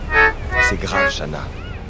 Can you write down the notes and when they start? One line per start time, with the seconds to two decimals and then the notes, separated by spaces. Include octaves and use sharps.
0.11 D#4 F#4 A4 C#5
0.51 F#4 B4 D#5
0.92 G#3 C#4 G#4 C#5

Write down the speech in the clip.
C'est grave, Shana.